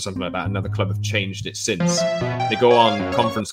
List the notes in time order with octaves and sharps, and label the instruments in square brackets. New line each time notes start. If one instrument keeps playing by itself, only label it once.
[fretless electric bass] C4
G#2
G#2
[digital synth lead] F3
E5
B2
G5
C#5
F5
F#2
C#5
C#6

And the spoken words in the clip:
something like that. Another club have changed it since. They go on conference